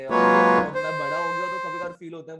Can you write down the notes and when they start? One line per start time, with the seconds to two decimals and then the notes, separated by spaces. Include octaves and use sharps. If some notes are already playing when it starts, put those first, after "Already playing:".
0.10 F#3 G#3 A#3 F4 B4 C#5
0.74 C5